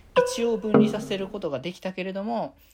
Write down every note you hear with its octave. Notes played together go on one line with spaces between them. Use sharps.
B4 C5 B5 E7
D3 G3 A3 C4 G#4 A#4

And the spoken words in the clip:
一応分離させることができたけれども、